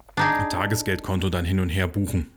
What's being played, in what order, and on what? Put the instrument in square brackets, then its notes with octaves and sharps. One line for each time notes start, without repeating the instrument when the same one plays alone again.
[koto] D4 D#4 G#4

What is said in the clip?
Tagesgeldkonto dann hin und her buchen.